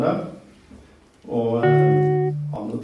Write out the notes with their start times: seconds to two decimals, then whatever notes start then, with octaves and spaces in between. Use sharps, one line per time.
1.63 D3 F#4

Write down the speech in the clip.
der. Og eh, andre